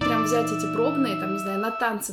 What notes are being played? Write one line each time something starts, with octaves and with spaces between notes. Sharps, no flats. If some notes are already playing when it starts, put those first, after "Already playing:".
A#2 E3 D#4 D5 E5